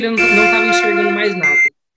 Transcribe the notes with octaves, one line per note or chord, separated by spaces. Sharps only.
F4 D7 E7
C7